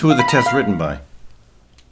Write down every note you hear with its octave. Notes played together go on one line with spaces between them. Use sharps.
F5
B5
A#5
B5
F5